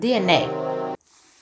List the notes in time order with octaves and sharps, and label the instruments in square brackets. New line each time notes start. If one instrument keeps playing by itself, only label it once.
[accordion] C3 D#3 F#3 C4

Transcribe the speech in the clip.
DNA.